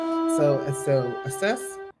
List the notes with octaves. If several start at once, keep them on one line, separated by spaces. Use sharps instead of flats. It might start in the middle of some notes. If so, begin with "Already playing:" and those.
Already playing: E4
G4